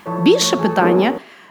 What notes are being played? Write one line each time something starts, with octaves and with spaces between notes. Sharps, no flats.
F3 E4 A4 C#5
A3 C#5
E3 G#4 A4
F#3 G#3 A#3 B3 C#4 D#4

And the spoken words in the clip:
Більше питання: